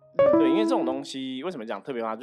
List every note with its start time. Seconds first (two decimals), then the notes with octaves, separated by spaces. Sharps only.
0.19 C#5
0.26 D5
0.33 E4